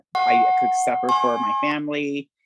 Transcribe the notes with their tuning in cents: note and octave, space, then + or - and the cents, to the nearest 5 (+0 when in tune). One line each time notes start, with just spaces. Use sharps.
F#5 +0 C#6 -30
G#5 +0 C6 +45